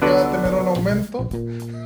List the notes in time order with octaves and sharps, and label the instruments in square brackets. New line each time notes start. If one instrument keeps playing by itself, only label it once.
[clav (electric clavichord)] D3 B3 D4 F#4 B4 D5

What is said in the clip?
que va a tener un aumento.